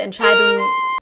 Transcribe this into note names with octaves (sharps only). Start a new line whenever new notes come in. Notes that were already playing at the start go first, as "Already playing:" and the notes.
A#4 F6
C6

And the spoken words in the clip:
Entscheidung